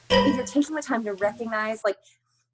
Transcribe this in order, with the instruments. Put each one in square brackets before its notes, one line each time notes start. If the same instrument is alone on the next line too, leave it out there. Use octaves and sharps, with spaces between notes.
[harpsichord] B4 C5 A#5 B5